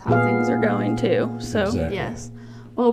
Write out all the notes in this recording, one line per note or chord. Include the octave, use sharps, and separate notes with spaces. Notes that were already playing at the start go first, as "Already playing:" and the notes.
A#2 B3 G#4 F5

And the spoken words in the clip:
how things are going too. So, Exactly. yes. Well,